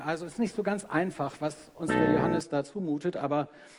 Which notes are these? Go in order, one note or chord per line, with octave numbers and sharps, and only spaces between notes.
B1 A3 D#4 A4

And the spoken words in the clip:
Also es ist nicht so ganz einfach, was uns der Johannes da zumutet, aber